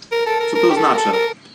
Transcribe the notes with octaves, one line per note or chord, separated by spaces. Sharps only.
A#4
A4
A#4
A#4
G4
A4
A#4
A4
A#4